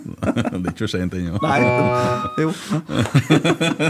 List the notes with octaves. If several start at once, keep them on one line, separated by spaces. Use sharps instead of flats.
C#6
B2 D7
D#6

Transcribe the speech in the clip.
Det er ikke for seint ennå. Nei, jo.